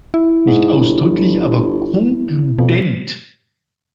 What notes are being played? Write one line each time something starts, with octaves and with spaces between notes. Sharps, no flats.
E4
G#2
G1
F2 B2